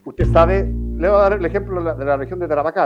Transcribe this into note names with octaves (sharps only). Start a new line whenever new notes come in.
A#1 A#2